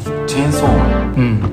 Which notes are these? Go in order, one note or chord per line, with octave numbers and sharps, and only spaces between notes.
D3 A3
D3
C4 D5
D4
G3 A3
C4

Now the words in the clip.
チェーンソーマン」うん。